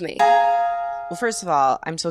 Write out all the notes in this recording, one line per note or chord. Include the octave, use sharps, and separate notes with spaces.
G#4 F5 A#5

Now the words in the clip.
me. Well, first of all, I'm so